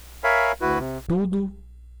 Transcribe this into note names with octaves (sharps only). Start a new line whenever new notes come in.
A#4 C#5 E5 F5 G#5 B5
D2 E4 F#4 B4
C3